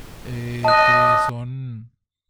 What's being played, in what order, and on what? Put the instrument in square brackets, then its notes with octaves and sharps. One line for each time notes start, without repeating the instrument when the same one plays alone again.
[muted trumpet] D#5 [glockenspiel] A5 F#6